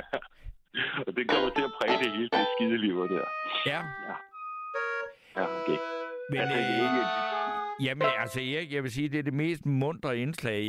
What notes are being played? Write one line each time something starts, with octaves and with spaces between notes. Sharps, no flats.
D#4 F4 G#4 B4
A4
G#4 A4 E5
A4 B4 G5 A5
D#5
G4
D#6
A#4 C#5
E4 B4
F#5
A3 D#6
G#4
C5 E5